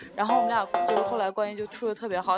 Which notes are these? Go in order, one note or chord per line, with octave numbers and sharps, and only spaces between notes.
F3
F3
F3
G3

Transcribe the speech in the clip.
然后我们俩就是后来关系就处的特别好。